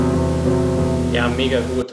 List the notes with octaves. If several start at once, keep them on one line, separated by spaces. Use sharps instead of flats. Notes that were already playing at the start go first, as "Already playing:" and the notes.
Already playing: E2 C3 F#3 C4
E2
C3 F#3 C4
E2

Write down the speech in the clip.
Ja, mega gut.